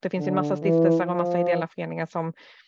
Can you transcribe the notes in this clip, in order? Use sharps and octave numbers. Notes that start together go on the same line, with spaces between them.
D3
E3
F3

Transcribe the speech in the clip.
Det finns en massa stiftelser och massa ideella föreningar som